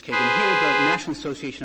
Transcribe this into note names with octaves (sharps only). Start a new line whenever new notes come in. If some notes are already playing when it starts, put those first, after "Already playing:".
G#4 B4 C5